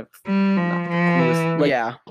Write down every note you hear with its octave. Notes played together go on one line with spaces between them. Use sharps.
G3
F3
F3
E3